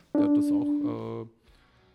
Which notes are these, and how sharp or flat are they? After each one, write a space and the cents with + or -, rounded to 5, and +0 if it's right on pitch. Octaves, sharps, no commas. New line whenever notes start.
D4 -10